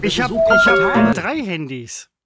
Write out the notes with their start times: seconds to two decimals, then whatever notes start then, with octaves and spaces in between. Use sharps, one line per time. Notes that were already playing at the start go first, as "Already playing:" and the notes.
0.34 E5
0.50 F6
0.67 G4 C#5
0.94 A#2 A3